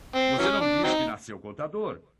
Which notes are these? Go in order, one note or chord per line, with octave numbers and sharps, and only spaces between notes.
C4
E3 F#3 C#4
D4
F#3 C4 D#4